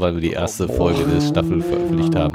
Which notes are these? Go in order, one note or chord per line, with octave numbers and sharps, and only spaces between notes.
C#3
D3
E3
F3
E3
D3